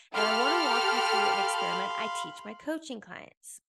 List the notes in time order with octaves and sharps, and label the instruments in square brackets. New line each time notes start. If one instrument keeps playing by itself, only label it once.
[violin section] G4 A4 F6 [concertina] F5 B5 C6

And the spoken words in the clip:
And I want to walk you through an experiment I teach my coaching clients.